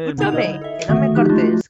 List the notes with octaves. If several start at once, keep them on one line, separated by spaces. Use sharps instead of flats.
D3 D#4 E4 D#6 G#6 F7
D#5
A4 E5
D3 D#3 A3 B3 F#4 E5
F3 D#4 G4 F#6
G#3 A3 D4 F4 F#4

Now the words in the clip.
del Escúchame, que no me cortes,